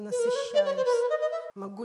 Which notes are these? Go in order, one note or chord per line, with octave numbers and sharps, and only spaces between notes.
B4
A#4
B4
C#5
D5
C#5
C5
B4
A#4
B4
D#5
D#5
E5